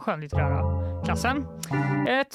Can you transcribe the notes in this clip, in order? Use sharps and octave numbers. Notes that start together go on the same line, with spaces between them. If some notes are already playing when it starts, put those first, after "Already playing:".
F2 C#3 G3
E2 E3 A3
C#3 G3 D4 G4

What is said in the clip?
skönlitterära klassen. Ett